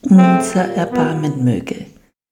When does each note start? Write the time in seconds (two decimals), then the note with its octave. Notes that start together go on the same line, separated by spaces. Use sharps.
0.14 F#2 C#3 F#3 A3 C4
0.53 A#2 G3 A#3
0.90 A#2 G3 A#3 B3